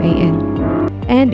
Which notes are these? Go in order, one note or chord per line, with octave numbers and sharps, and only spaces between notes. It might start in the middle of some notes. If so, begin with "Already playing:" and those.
Already playing: G#2 F3 G#3 C#4 E4
G#2 F3 G#3 C#4 E4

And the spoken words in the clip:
A N. And